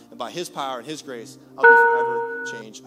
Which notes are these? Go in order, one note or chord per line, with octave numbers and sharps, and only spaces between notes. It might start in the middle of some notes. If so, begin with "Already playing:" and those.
A#4 A#5 F#6